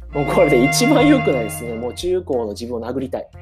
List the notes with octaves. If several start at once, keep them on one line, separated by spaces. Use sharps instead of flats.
D#3 F5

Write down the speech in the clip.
もうこれで一番良くないですね。もう中高の自分を殴りたい。